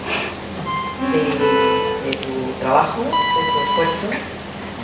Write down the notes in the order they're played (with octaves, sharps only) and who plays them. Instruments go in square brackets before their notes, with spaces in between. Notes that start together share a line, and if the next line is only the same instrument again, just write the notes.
[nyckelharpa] C6
C4 C#4
A4 B4
[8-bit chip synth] B5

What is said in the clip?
de, de tu trabajo, de tu esfuerzo,